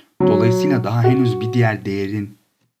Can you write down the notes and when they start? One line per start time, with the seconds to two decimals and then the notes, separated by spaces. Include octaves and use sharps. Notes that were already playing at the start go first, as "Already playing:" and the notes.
0.20 F#3
1.04 F#4